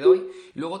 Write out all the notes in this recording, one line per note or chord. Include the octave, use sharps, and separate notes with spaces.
F#4